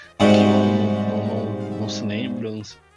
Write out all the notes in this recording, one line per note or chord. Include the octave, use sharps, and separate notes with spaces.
G#2 C3 G3 F#4